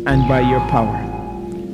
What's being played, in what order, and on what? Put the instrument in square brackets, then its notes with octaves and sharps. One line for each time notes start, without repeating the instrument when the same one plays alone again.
[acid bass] A1 [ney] G#5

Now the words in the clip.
and by your power.